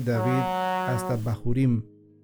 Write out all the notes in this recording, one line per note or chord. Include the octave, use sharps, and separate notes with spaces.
F#3